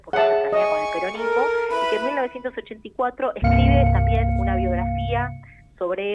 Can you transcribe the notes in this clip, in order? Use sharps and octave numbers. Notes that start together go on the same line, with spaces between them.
G#4 C#5 E5 F#5 A5
D#5 G#5 C#6
A4 A#4
E4 B4 B5
C2 G2 C3 A#3 F5 C#7